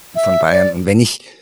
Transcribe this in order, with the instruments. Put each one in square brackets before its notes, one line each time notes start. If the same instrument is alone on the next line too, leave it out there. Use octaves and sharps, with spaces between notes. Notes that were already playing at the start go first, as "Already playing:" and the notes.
[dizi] E5
D5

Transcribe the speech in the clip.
von Bayern. Und wenn ich